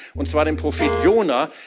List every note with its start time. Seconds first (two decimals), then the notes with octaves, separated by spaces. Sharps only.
0.15 E2
0.79 G#3 A#3 F4